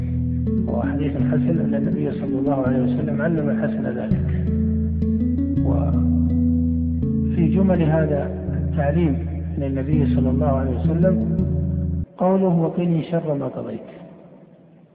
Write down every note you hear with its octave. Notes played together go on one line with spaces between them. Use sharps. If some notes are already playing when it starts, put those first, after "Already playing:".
Already playing: E2 B2 B3
A3
F#3
A3
C#4
F#2 C#3 B3
A3
E3
F#3
A3
C#4
C#4
F#2 C#3 B3
A3
A3
E2 C#3 F#3
A3
A3
B3
C#4
E2 C#3 C#4
B3
B3
E2 C#3 A3
A3
F#3
E2 C#3
E2 C#3 B3
E3
A3
E3
E2 C#3 F#3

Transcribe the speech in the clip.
وهو حديث حسن أن النبي صلى الله عليه وسلم علم الحسن ذلك. وفي جمل هذا التعليم من النبي صلى الله عليه وسلم قوله وقني شر ما قضيت.